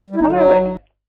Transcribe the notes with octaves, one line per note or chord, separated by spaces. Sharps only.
G3
E4
D#4
D3
F#3